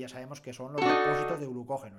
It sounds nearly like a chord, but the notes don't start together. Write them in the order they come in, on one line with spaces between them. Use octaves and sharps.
A4 F#4 D4 D#4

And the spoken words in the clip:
ya sabemos que son los depósitos de glucógeno,